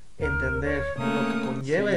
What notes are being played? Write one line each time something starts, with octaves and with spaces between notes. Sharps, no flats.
E1 D2 A#4
C#5
C3 A3 A#3 C#4 D#6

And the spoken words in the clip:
entender lo que conlleva Sí.